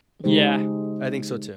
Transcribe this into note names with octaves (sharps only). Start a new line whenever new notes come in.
C#3 G#3 D#4 G4 C5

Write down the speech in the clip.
Yeah, I think so too.